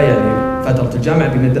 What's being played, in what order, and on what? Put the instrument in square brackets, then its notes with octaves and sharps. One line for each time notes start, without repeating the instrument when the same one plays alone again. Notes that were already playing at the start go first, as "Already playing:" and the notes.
Already playing: [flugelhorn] C4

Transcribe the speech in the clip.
يعني فترة الجامعة